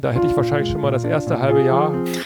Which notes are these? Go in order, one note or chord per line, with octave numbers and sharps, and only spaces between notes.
D4 F4
A#2
G#3
A#2
D4
A#2
F4 G#4
F3
C4